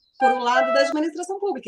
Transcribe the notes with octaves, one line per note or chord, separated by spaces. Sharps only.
G5
E5